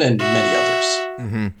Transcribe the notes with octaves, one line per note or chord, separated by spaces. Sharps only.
F#4 E5